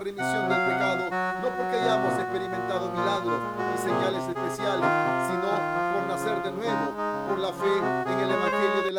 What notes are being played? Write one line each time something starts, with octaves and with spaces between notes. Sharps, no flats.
C3 F#5
F#3
F5
C3
F#5
F5
F#3
F#3 F#4
F#3
F#3
C3
A#2
A#2
A#2
F3
A#2 F4
A#2
F4
G#3
F#4
A#2
C3 G#4
C3
C3 G#4
C3 G#4
D#3 F4
C3
F#3
D#3
F3
C#3
F3
C#3
G#3 D#4
G#3
D#4
C#3
F4
F3
G#3 F4
C3 F#4
C3 G#4
G#3 C#5
C5
G#3 C#5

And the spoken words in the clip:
remisión del pecado no porque hayamos experimentado milagros y señales especiales, sino por nacer de nuevo, por la fe en el Evangelio del